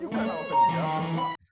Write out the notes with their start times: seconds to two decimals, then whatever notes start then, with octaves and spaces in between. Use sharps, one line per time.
0.12 A3
0.26 C#5
0.53 A#5
0.69 E3
0.82 D#3
1.00 E3
1.18 B5